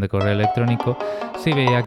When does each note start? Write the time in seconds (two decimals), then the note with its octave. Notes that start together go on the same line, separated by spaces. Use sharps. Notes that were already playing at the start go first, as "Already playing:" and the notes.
0.21 E5
0.44 F#5
0.68 C#4
0.80 D4
1.00 G#3
1.21 A#3
1.34 F#3
1.52 C4
1.67 B5